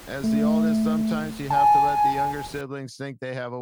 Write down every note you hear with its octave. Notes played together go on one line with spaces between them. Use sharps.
A3
G#5 A5